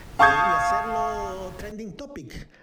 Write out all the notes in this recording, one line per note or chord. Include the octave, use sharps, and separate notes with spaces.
F5 A5 C#6 D#6 G6 G#6